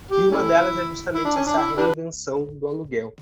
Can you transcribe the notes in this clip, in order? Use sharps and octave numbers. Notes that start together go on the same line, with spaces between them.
G4
A3 C#4 E4
E4
D4
C#4
D4
E4
D4 G4 B4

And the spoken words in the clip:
e uma delas é justamente essa reinvenção do aluguel.